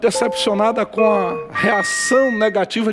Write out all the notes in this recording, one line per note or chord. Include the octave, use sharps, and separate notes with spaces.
C5 A5
A#4 C#6 D#7
D6 A#6